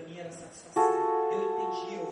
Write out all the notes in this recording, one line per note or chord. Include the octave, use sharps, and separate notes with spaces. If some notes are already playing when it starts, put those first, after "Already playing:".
F4 F#4 G#4 A4